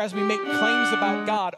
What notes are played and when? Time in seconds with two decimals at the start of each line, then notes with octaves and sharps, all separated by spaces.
0.13 G4
0.45 D4 F#5
1.03 G#3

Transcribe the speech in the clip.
as we make claims about God,